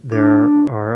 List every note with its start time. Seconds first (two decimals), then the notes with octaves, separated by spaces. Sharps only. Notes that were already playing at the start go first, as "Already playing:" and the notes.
0.12 D4